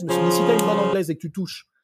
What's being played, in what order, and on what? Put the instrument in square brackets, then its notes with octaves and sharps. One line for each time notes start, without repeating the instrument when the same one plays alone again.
[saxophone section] C#3 F3